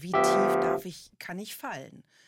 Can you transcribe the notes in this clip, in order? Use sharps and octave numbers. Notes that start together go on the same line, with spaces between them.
D2 F3 B3 G4 E5